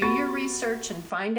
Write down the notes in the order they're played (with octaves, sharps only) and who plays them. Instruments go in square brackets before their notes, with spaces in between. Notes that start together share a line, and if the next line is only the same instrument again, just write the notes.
[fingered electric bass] B3 [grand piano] F#4 [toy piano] G4 [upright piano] B5 A6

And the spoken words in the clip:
your research and find